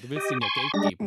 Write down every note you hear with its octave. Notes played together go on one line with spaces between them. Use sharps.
G4 D#5
G#5 C6 C#6
G3 G#3 D4 A#6